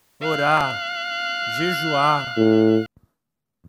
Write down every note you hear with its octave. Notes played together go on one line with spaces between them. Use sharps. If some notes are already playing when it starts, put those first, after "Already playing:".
F5 F#6
A2